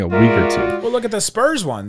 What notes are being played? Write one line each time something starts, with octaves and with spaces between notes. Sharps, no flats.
G#3 F4 F#4 A#4 D5 E5